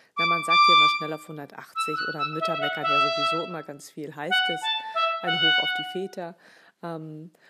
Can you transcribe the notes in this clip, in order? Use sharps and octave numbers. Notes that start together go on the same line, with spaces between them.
D6
D6
E6
E6
F#6
E6
E5
E5
F#5
E5
F#5
A5
E5
F#5